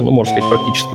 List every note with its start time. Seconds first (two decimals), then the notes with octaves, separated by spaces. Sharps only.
0.24 A2 F#5
0.40 C6
0.56 C3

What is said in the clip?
ну, можно сказать, практически